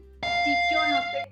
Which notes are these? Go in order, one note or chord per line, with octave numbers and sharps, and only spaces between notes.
F5